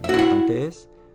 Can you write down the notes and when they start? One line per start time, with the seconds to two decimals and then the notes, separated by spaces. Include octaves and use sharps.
0.04 E5
0.09 F#4
0.14 E4
0.19 F#5